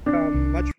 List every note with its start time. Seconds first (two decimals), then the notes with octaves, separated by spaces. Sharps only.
0.06 C4 D4
0.34 C2